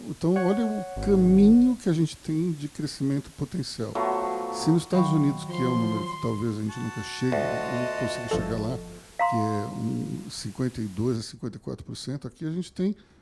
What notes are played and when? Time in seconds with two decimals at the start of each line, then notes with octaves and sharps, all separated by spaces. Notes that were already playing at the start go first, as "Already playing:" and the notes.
0.36 C#5 F#5
0.96 G#1
3.95 F3 F#3 A3 B3
4.93 D#3 F#3 F5 G5 B5 C#6
5.49 F3 C6
6.69 F#4 A5
7.32 D2 F4 D#5
8.31 G1 F3 A4
9.19 F5 A#5 C6